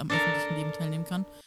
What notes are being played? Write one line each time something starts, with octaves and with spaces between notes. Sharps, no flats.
D4 A4 A#4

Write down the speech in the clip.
am öffentlichen Leben teilnehmen kann,